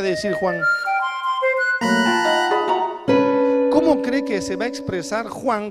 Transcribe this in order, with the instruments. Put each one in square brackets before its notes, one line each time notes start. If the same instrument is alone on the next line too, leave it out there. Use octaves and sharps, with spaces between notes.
[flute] D#5
D#5
D5
F6
G5
C6
C6
C5
F#6
[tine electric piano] F#3 A3 A#3 [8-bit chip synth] A#5 B5 F#6
[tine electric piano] F4 G5 A5
[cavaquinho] D#4 F5 F#5
[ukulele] G#4 D5 B5
[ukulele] F#4 E5 A#5 [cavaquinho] F#5
[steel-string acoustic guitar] C#4 D4 B4